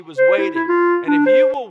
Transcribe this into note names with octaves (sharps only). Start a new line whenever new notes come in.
C5
E4
E4
F4
D4
C5